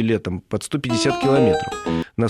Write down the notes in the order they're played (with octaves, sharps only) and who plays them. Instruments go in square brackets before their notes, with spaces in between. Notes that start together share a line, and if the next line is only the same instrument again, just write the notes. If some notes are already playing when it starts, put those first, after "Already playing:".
[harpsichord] E4
F4
C4
D#3
G5
G#4
E2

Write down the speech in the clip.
летом под 150 километров на